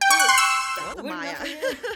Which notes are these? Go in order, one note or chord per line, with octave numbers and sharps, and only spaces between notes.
G5
C#6
F#6
C6
E6